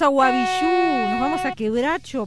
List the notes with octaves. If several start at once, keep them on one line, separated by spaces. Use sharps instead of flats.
F#4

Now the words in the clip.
a Guavillú, nos vamos a Quebracho.